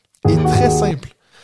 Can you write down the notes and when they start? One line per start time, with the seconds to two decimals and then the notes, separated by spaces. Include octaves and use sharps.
0.25 D#2 G#4
0.44 F#4
0.54 D#2 F#4
0.63 G#4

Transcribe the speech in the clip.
et très simple.